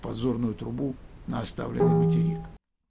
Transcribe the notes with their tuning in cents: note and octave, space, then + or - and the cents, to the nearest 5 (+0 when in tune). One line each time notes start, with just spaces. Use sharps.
E3 +0 G#4 -45